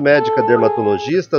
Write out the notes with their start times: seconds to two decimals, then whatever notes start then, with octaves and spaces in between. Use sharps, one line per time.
0.14 A4
0.58 G#4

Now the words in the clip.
médica dermatologista,